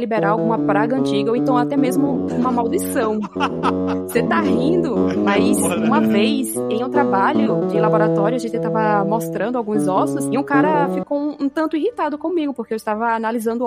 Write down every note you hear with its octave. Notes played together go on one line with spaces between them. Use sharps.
E3
E3
D3
C#3
D3
D3
F#3
D3
E2
F#2
E2
F#2
F#2
E2
F#2
E2
A2
G#2
F#2
E2
F#2
G#2
F#2
G#2
F#2
A2
B2
B2
A2
E3
F#3
E3
E3
D3
C#3
D3
F#3
E3
F#3